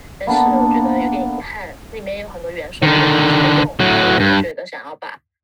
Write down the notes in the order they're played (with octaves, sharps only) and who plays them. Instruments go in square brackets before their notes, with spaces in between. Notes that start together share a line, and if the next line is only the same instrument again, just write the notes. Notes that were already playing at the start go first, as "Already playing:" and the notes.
[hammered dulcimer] A#3 B3 D4 A4
[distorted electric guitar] D3 D#3
A2 F#3
G2